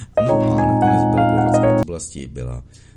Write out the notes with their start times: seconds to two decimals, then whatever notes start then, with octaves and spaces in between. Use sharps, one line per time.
0.17 D#5
0.28 A#2 G#3 C4 D#4 C#5
0.58 G#5
0.82 F#5
0.88 G#5
1.17 F5
1.38 F#5
1.46 F5
1.54 D#5
1.63 C#5